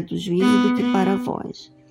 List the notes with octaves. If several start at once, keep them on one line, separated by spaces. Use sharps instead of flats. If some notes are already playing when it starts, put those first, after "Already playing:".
B3
B3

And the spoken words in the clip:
do juízo do que para vós.